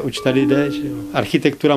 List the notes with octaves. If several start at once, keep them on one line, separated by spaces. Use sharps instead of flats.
G#4
D#4
D4
B4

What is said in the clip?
oč tady jde. Že jo? Architektura